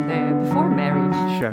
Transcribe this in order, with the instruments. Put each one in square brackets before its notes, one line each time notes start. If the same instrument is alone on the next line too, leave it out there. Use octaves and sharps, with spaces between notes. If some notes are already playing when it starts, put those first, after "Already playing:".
Already playing: [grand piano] D3
B3
D3
F#3
D3
F#3
F#3